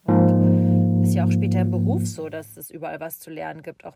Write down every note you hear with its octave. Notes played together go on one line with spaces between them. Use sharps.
G#2 F3 A#3